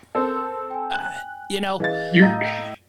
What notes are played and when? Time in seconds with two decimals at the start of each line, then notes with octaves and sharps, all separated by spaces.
0.15 C4 A4 A#4
0.70 G5 G#5
0.94 F#6
1.80 E3 G#4 D#5 F5 A6
2.22 A2 D#5 F5 A#5 G6